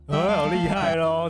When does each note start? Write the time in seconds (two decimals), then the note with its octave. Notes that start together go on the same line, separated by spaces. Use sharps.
0.12 G3 E5 G5
0.28 G3 F5 A5
0.45 G3
0.54 A3
0.65 G3
0.76 E5 G5